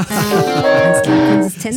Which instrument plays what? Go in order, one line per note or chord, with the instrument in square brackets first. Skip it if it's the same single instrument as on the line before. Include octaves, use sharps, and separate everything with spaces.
[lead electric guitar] G#3
[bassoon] D3 [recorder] G4
[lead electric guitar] C4 [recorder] F4
[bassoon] D#3 [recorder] C#5
[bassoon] E2 [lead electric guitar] C3 D4 [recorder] D#4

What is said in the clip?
Alles klar, Konsistenz.